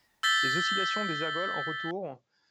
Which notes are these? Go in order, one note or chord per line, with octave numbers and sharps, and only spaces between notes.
E6 G6 A6 B6 G7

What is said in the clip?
Les oscillations des ergols en retour